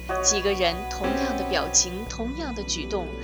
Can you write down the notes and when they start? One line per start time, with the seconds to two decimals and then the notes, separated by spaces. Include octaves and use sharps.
0.09 F#4 C#5 D#5
1.03 C4 C#4 G4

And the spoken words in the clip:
几个人同样的表情，同样的举动，